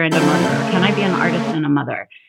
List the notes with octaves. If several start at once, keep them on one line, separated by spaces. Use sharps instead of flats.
F3 F#3 C4 E4 A4 G6
C#3 A3 A#3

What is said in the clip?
and a mother? Or can I be an artist and a mother?